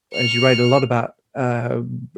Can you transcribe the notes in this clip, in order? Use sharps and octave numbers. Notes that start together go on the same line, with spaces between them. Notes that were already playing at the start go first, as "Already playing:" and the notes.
F6 C#7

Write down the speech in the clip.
as you write a lot about uh,